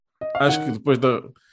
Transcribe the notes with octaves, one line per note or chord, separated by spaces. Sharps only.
D#5
F5
D#3 F#5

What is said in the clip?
Acho que depois de,